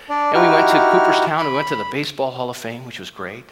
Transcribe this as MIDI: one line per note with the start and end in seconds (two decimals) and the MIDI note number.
0.10 0.32 62
0.10 0.32 74
0.34 1.25 63
0.34 1.25 64
0.34 1.25 66
0.34 1.25 67
0.34 1.25 89
1.38 1.90 83